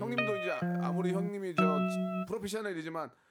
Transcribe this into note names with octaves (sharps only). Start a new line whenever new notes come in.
D#5
F3
F#3 E5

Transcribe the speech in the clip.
형님도 이제 아무리 형님이 저 프로페셔널이지만